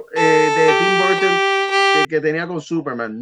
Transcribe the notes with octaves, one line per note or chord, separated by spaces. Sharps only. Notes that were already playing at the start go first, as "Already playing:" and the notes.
A4
G4
G4
G4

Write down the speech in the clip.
eh, de Tim Burton de que tenía con Superman.